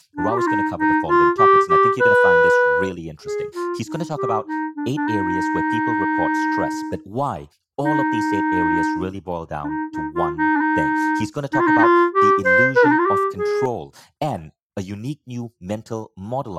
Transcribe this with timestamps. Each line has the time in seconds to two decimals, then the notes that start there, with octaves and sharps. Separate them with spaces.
0.16 D4
0.30 G4
0.38 F4
0.47 D#4
0.77 D#4
1.08 F4
1.39 G4
1.70 G4
2.00 B4
3.23 G#4
3.54 F4
3.84 D#4
4.15 G4
4.46 D#4
4.77 D4
4.96 D4
5.07 D#4
7.84 D#4
9.64 D4
9.69 D#4
9.91 D#4
10.14 F4
10.37 D#4
10.56 D4
10.60 D#4
11.53 D#4
11.59 F4
11.66 D#4
11.78 D#4
11.83 F4
12.14 G4
12.45 C5
12.76 B4
12.84 D4
12.92 D#4
12.99 F4
13.06 G4
13.37 G#4